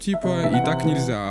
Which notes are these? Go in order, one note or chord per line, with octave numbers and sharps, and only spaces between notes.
E5
C3 D#5
E3 E5
F#5
C3
E3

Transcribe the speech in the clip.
типа, и так нельзя.